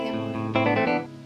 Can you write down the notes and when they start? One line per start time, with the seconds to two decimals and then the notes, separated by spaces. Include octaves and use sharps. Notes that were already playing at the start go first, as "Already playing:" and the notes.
Already playing: C4 E4
0.14 A2
0.35 A2
0.55 A2 C4 E4
0.66 B3 D4
0.76 E3 A3 C4
0.87 B3 D4